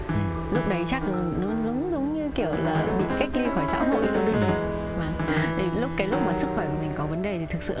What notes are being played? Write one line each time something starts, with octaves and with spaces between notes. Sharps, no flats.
E3
E3
D#3
D#3
D#3
E3
D#3 F#3
E3 G#3
F#3 A3
E3 G#3
G#3 C4
C4 D#4
C#4 E4
C#4 E4
C#4 E4
C4 D#4
A3 C#4
G#3 C4
F#3 A3
A3
G#3
F#3
E3 G#3
E3
D#3
E3
D#3 F#3